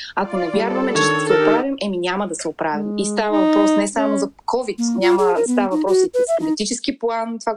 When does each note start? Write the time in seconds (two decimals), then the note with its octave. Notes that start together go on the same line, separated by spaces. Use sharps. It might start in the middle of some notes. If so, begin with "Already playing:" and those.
0.19 F4 D5
0.54 G3 A4
0.95 D#3 D4 C#5 A5
1.29 D#4 G4 A4 A#4
2.73 G#3
3.30 D#4
3.95 C#4
4.78 A#3
5.01 F4
5.19 G#4
5.36 A#4
5.47 B3
5.71 D#4
5.88 F#4
6.14 B4
6.28 E5
6.40 D#4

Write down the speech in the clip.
ако не вярваме, че ще се оправим, еми няма да се оправим. И става въпрос не само за COVID, няма, става въпрос и в политически план, това,